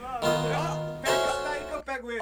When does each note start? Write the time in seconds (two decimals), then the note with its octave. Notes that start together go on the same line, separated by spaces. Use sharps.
0.22 D#3 B3 F4 D#5
1.06 C#4 F#4 A4 C5 E5 G#5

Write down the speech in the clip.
Ó, Pega esse daí que eu pego esse.